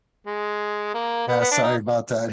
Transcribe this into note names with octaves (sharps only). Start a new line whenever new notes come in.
G#3
A#3
B3
B3
D4
D#4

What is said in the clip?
Yeah, sorry about that.